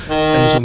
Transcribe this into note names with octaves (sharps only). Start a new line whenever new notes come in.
D#3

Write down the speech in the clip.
Amazon.